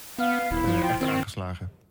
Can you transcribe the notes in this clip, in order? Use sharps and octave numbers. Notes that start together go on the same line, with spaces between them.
B3 F5
D#1 E4
F3
F4 G5
D#3 C4